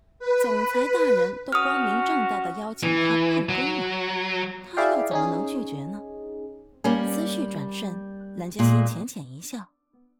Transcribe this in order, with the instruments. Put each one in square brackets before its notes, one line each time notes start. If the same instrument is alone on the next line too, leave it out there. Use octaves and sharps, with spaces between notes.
[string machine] B4
[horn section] C#4 F#4 [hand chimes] D#6 F6
[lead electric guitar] E3
F#3
[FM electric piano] E4 G#4 D5 E5 F5 G5
C#4 D#4 G#4
[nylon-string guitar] G3 A#3 C#4
A#2 G#3